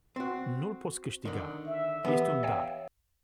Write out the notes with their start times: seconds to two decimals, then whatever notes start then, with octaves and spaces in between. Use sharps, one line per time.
0.16 C4 F#4
1.25 D3 D#3
1.67 E5
2.05 E3 B3 G4
2.43 C#5 F5 G5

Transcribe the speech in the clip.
Nu-l poți câștiga. Este un dar.